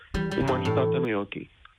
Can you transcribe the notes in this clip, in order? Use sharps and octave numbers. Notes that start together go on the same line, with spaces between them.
E3 G3
G3
E3
G2
A2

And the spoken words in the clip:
umanitate nu e ok.